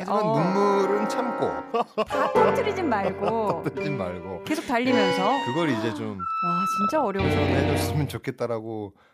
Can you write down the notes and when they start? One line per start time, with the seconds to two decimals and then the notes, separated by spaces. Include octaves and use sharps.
0.35 D#3 F#3 C4 C#4 D#4
2.10 C5 D5 G#5
2.35 F#1 G3 A#3 A4 B4
3.77 G3 D7
4.88 C#4 B4
5.31 A#5
6.21 E6
7.20 B1 F#2 C3 A#3 C4 D4 E4 G4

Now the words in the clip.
하지만 어. 눈물은 참고. 다 터트리진 말고. 터트리진 말고. 계속 달리면서. 네, 그걸 이제 좀. 와, 진짜 어, 려우셨겠네요 표현해줬으면 좋겠다라고